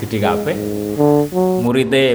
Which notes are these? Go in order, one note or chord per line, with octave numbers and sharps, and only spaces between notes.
G#3
G#2
D3
F#3